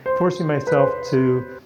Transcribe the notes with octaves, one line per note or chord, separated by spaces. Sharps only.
C5
B4
C5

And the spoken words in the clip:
forcing myself to